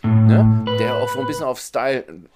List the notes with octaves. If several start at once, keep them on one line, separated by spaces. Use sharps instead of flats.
A2
B4